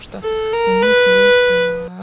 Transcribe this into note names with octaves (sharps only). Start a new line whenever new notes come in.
A4
A#4
B4